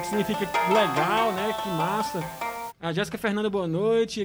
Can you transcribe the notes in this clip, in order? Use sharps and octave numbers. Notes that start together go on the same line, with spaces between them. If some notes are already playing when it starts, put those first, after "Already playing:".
Already playing: F3
C3
D4
A3 G#4 A#4
A4
F3 F#4 G#4
D4 F4 G4
A3 F#4
A3
A3
D4
D4
C3
A#3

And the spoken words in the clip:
Que significa legal, né? Que massa. A Jéssica Fernanda, boa noite.